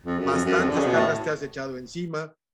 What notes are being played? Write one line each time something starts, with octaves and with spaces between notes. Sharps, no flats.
F2
F#2
F2
F#2
F2
D3
C#3
B2
A2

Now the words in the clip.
bastantes cargas te has echado encima,